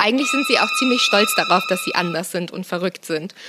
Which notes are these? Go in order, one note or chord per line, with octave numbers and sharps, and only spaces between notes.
D#6 E6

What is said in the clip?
eigentlich sind sie auch ziemlich stolz darauf, dass sie anders sind und verrückt sind.